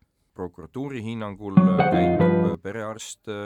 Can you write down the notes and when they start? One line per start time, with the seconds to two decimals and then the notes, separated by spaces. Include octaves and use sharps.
1.57 F#3
1.78 D2 G#4 C5 F#5
1.92 F2 D#4 F4
2.19 G2 F3 B4